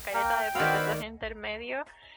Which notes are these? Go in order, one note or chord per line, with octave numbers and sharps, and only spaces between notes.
A#3 A#4 G5
D#3 B3 F#4 C5 D5 F5 B5 E6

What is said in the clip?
caretas de procesos intermedios